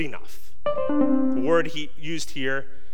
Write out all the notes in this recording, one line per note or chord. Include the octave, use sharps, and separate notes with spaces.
D5
C5
D4
C4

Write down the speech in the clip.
enough. The word he used here